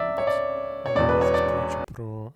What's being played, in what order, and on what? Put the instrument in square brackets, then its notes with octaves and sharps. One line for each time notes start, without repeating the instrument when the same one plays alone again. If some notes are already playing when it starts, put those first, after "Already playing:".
Already playing: [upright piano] C#2 D5 E5
C#5
D5
C#5
E1 E2 B2 D5
B4
C#5
D5